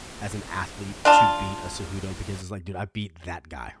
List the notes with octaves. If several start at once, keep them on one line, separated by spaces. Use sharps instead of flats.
D4 F4 A5